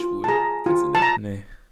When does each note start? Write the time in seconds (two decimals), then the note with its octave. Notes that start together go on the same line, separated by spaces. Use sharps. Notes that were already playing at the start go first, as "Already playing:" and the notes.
Already playing: F4
0.24 A5
0.28 G#4 A#5
0.66 F4
0.95 A5
1.02 A#5